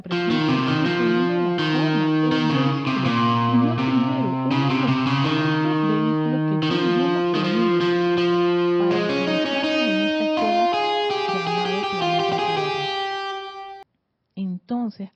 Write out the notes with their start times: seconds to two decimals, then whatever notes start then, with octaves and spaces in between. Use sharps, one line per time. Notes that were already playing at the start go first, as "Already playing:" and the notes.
0.12 F3
0.31 D#3
0.49 C3
0.67 D#3
0.85 F3
1.59 D#3
2.32 D#3
2.50 C#3
2.87 C3
3.05 A#2
3.78 C3
4.51 C#3
4.70 C3
4.88 C3
5.06 C#3
5.24 D#3
6.63 D#3
6.71 F3
7.35 D#3
7.44 F3
7.81 F3
8.18 F3
8.91 G#3
9.09 C#4
9.27 D#4
9.46 C#4
9.64 D#4
10.37 F4
10.74 G#4
11.11 G4
11.29 G4
11.47 G#4
11.65 G4
11.84 G4
12.02 F4
12.20 G4
12.33 G4
12.39 G#4
12.57 G4